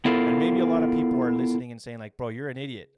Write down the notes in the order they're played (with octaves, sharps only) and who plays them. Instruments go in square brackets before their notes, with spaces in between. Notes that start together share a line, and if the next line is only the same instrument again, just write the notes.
[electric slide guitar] B3 E4 F4 A4 A#4